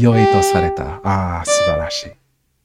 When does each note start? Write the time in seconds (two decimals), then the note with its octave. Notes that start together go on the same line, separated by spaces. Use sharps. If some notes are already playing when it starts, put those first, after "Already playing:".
0.15 G4
1.48 D5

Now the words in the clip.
良いとされた。ああ、素晴らしい。